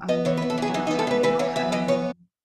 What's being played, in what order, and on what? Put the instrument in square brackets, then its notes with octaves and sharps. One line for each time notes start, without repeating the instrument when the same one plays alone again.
[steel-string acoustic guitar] B3 D#5
E3 C#5
B4
B3
A4
E3 G#4
E3 D#4
D#4
B3
A4
E3 B4
E3 B4
E3 C#5
B3 E5
E3 D#5
B3 C#5